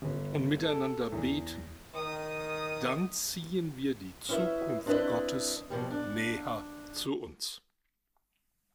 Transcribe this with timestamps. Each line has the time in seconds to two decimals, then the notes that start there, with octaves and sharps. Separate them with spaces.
0.02 G1
0.63 A4
1.12 E2
1.95 D#3 D#6
4.29 C#4 E4 B4 D#5 E5
4.86 C4 D4 E4 B4 D#5
5.70 B2 F3 G3
5.91 D4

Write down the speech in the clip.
und miteinander beten, dann ziehen wir die Zukunft Gottes näher zu uns.